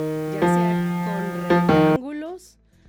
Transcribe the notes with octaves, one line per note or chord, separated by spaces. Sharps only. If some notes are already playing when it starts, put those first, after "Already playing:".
Already playing: D#3
F3
F3
D#3